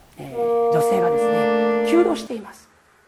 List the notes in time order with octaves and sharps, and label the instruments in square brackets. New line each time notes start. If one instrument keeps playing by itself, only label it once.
[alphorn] A#3
[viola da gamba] A3 D4